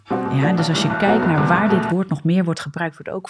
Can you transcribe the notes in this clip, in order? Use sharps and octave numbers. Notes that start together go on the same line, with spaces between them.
B2 G3 C4 F#4
B2
A3 D4 F#4
B1
A2 E3 G3
C2
B2 F#3 B3 F#4
F#1
E2 C3 G3 B3
C2
B2 A3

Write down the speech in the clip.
Ja, dus als je kijkt naar waar dit woord nog meer wordt gebruikt, wordt ook